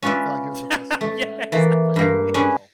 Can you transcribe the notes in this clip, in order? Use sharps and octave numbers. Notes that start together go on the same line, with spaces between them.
C#4 F4 B4 D5 E5
A3
E3 A3 A#3
G2 A#3
C#4 D4 G#4 B4